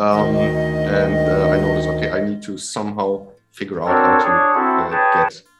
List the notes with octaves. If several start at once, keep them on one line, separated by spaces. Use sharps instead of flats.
D2 D#3 D#5
C4 D4 F#4 A4 A#4 C#5
D4 G#4 C#5
C4 E4 F#4 A4
G#4 B4 C#5 G5 A5